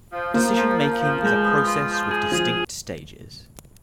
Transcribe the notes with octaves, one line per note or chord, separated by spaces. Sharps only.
F3
F3 A#3
F3
F3
F3
F3 G#3
B3
F4
F3
G#4
F3 G#4